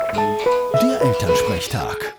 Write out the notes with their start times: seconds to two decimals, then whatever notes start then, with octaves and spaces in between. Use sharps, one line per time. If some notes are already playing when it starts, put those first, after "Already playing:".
Already playing: E5
0.18 A5
0.46 B4
0.74 E5
1.01 B4
1.29 B4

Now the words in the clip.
Der Elternsprechtag.